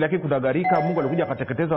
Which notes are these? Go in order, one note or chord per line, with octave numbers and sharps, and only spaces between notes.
F#5
D5
D#5
C#5